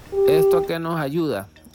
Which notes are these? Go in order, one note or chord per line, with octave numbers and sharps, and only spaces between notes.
G4